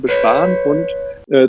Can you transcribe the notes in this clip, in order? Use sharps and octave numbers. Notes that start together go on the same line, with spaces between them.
B4 C#5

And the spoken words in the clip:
besparen und äh,